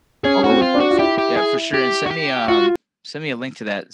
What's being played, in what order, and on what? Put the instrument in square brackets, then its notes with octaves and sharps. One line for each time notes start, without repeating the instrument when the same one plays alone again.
[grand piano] C#4 [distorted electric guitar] G#4
[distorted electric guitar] F#4
[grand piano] C4
[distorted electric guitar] F4
[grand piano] D4
[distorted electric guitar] F#4
[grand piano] F4
[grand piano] E4 [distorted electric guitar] G4
[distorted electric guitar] G4
G#4
G4
F#4
G4
[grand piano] F4 [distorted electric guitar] F#4